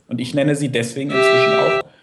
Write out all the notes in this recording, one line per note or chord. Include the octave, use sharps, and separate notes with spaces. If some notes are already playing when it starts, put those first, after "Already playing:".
G4 E5